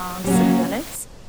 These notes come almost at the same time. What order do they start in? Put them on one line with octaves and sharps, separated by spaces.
G3 C#4 F#3 A#3 C#3